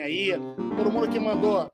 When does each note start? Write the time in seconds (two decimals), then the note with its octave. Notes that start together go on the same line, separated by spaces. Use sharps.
0.10 C3
0.27 D3
0.34 C3
0.58 A#2 G3
0.71 G2 A3
0.77 A#3
0.83 F2 C4
0.95 F2 D4
1.07 G2 A#3
1.19 A#3
1.32 E2 D4
1.44 E4